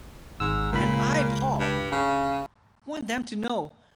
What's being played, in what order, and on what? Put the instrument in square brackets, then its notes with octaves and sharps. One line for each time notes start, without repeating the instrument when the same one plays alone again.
[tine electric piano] G#1 E6 [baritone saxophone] G#2
[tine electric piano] C#2 B5 [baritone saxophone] A#2
[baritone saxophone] G2
C#3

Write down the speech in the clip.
And I, Paul, want them to know